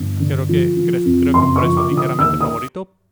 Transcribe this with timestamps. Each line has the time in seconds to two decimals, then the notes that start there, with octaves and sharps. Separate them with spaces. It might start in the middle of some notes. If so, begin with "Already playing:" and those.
Already playing: G1
0.20 D3
0.49 F3
0.76 F3
1.05 F2
1.34 F#1 C6
1.56 C#6
1.62 F3
1.77 D6
1.91 D3
1.97 D#6
2.19 D#2 E6
2.41 D#6